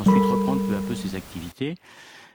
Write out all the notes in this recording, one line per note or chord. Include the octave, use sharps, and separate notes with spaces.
G3 A4 A#4 B5